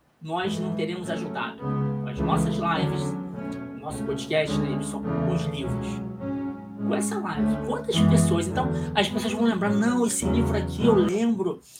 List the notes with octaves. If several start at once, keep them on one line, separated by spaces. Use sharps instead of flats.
G#2 E3 A3
A2 F#3 A3 C#4
C#2 C#3 G#3 B3
C#2 C#3 E3 A3
E2 D3 F#3 C#4
B2 A3 C#4
C#2 B2 A3 C#4
D2 D3 G#3 C#4
E2 C#3 E3 A3
C#2 B2 F#3 C#4
G#2 F#3 C#4
A2 G#3 C#4
D2 D3 A3 C#4
F#2 E3 G#3 B3
E2 D3 F#3
G#2 G#3 B3
A2 F#3 C#4
E2 C#3 F#3 C#4
E2 B2 G#3 B3